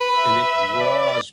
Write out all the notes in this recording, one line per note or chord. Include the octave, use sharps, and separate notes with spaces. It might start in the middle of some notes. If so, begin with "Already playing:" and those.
Already playing: B4
E5
D5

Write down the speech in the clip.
and that draws